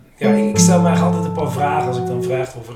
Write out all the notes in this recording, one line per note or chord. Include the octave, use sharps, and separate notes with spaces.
G#3 A4 C#5
G#2 F3 A4
F#4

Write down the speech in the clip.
ja, ik, ik stel me eigenlijk altijd een paar vragen als ik dan vraag over